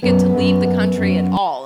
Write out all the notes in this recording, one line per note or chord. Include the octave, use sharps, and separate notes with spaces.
F#2 B3
F#2
F#2
F#2